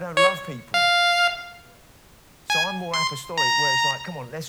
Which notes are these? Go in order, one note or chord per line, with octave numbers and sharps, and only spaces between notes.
C#5
F5
G#5
C6
A#5